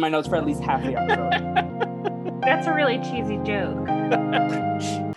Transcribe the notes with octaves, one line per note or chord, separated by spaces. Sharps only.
D2 C3 F3 A#3
F2 D3 F3 C4 F5
C3 F3 A#3
D3 F3 C4 G5
F2 C3 D#3 G#3 C4
C3 D#3 G#3 D#4 G5
F5
F5
G#2 D#3 G3